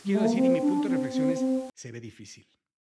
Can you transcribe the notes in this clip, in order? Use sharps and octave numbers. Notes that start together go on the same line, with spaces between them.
G3
A3
A#3
C4
D4
C4
C4
C4